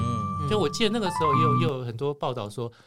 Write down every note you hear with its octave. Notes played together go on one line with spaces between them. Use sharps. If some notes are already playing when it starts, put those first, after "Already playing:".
Already playing: F#2 D3 F#3 D6
F#2 D3 F#3
A5
B5
C6
B2 F#3 B3 D6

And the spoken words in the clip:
嗯，就我记得那个时候，也有又有很多报道说，